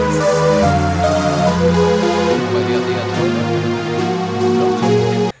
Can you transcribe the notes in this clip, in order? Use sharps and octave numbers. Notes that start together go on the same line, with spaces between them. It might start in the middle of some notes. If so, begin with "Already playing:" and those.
Already playing: D#2 D#3 G#3 B4
D5
F2 D3 F#3 F5
D#5
F2 F3 G#3 B4
G#4
F4
G#2 F3 B3 F#4
F#4
G#2 D#3 A#3 F4
G#2 F3 A#3 F#4
F#4
A#2 F#3 A#3 G#4